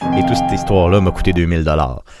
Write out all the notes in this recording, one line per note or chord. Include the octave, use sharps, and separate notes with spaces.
F2 C3 D#3 G#5
G5
F5
G5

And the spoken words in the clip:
Et toute cette histoire-là m'a coûté 2000 dollars